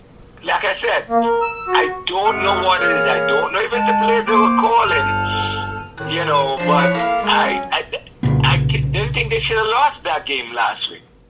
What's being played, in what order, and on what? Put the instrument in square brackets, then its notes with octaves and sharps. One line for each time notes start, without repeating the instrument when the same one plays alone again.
[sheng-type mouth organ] A#3
A#4
E6
F#4
[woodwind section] F2 C3 G#3 B3 C#6 F6
E3 A#3 G#4 A#4 C#5 F6
G#3 A5
A#3 C5 G5 D6
[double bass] G1 [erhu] A4 [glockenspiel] F6 G6 [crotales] D#7 F7
[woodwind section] A2 D#3 [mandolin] F#6
[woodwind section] F3 [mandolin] D4 C5
[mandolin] E4 C#5 F#5
[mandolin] A#3 E4 [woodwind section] A4 F5
[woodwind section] G#3
F#3 C#4
[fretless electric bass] B1 A#2 C#3 B3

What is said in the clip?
Like I said, I don't know what it is. I don't know if it's the players they were calling, you know, but I, I, I didn't think they should have lost that game last week.